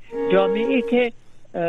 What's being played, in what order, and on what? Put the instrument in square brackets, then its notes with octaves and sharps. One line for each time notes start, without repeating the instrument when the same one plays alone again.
[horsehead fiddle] C#4 A#4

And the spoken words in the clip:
جامعه که